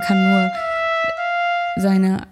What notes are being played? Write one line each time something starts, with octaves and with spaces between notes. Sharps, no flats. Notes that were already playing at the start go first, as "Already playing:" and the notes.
Already playing: F5
E5
F5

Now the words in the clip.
kann nur seine